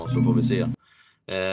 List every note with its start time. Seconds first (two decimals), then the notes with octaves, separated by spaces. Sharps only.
0.05 B2
0.08 D#3
0.11 C4
0.14 A3
0.17 A#3